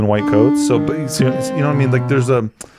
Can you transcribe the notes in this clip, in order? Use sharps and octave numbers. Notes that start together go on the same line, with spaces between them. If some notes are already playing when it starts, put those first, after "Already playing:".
D4
D#3
C4
B2